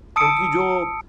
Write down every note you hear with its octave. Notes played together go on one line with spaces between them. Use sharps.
A5 D#6 E6 C#7 D7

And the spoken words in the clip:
ان کی جو